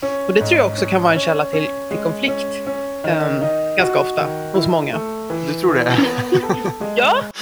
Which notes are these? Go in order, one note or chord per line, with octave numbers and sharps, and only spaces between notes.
C#4
G#2
C#4
C#4
C#4
G#3
C#4
C#4
D#3
D#4
F#4
D#3
E4
A3
E3
E3
B3
A4
G#3